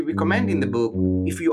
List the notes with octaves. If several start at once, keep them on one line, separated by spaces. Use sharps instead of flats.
G2
F#2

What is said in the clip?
recommend in the book if you